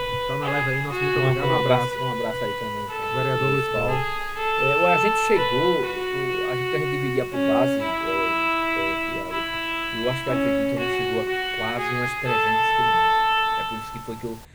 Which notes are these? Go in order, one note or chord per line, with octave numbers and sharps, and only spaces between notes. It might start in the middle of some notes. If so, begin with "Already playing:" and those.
Already playing: B4
G#4
F#4
B4
B4
A4
G#4
A4
B4
F#4
C#4
E4
E4
C#4
F#4
F#4
G#4
A4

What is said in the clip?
Tá na live aí, nosso muito obrigado, um um abraço. um abraço aí também para Vereador Luiz Paulo. É, o- a gente chegou, o, a gente, porque a gente dividia por base, é, é, Tiago, eu acho que acredito que a gente chegou a quase umas 300 crianças. É por isso que foi que eu